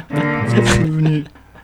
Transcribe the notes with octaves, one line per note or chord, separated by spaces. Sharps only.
D3 A#3
A#2 G3